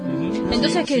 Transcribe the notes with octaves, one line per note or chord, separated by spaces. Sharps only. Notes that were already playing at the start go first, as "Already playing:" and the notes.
Already playing: C4 D4
E4
A3
B3
A3
B3